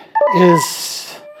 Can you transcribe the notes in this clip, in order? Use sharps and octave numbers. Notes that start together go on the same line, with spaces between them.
A5
D5
B5